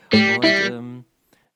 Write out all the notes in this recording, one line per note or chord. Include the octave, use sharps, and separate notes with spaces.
A2 G3
G3 E4